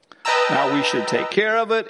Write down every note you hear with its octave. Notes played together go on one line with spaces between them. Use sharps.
B4 D#5 G5 A5 A#5 E6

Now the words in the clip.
Now we should take care of it.